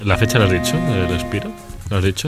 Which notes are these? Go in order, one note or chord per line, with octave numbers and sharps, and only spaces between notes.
B2 G#3 F4 D#5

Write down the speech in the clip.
¿La fecha la has dicho del Spiro? ¿Lo has dicho?